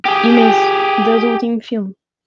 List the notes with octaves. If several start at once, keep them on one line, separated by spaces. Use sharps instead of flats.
G4 G#4